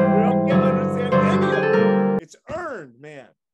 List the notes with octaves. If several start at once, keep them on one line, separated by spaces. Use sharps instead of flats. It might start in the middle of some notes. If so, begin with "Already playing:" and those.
Already playing: G#2 E3 G3 C5
G2 D3 F#3
G2 D3 F#3 C5
F#4
G4
G#4
A4
A#2 G3 A#4